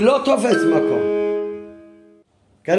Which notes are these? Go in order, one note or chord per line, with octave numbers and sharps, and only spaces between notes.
G#3 E4 G6